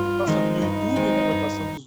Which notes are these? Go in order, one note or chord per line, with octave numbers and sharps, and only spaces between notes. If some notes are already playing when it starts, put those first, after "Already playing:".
Already playing: G2 F4
D#3 G#3 C4 D#4
G2 D#4
D#3 G#3 C4
G2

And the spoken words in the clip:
passando no YouTube, né? Vai passando os